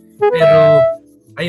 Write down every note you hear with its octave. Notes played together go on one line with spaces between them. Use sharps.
G#4
B4
E5